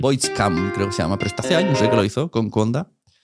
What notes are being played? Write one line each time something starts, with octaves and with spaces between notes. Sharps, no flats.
G4
F4
F5
C3
A#4
G#3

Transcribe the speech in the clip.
Voicecam, creo que se llama, pero está hace años ¿eh? que lo hizo con Conda.